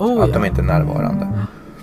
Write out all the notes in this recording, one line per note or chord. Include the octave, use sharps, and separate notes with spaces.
B1
F3
C2
D#3
D3
A#3
G3
G#2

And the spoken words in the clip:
Oh, att ja. de inte är närvarande.